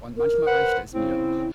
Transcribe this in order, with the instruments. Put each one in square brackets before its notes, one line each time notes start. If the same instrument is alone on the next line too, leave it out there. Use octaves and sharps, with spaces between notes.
[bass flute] A#4
[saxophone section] B4 C5 F#5
[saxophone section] C#3 C4 [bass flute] E4